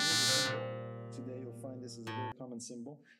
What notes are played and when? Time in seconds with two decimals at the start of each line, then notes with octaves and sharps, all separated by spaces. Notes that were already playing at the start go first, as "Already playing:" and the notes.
Already playing: G3 D4
0.10 A#2
0.28 C3
0.45 A#2
2.07 A2